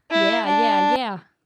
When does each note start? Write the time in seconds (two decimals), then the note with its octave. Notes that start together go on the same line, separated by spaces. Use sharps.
0.11 E4
0.46 D4